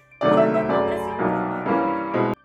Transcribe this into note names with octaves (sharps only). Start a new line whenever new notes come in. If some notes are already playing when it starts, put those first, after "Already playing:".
D2 C3 D#3 F#3 A3 D5
E5
E5
F#2 C#3 F#3 A3 D5
C2 B2 F#3 A#3 D#4
G2 E3 G3 A#3 C#4
B2 G#3 C4 E4